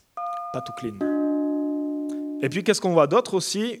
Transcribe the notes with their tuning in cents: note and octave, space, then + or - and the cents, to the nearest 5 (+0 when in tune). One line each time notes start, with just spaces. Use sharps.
F5 +0 D#6 -40
D4 +0 F#4 -30 D#5 +0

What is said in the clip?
pas tout clean. Et puis, qu'est-ce qu'on voit d'autre aussi?